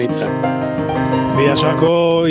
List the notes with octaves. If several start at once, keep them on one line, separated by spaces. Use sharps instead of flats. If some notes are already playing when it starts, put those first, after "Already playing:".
Already playing: C4 D#4
D#3
C3
C4 F5
D#4
D#3
G5
C3
C4 A#5
D#4
C6
D#3
C6
C3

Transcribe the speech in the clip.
hitzak. Bidasoako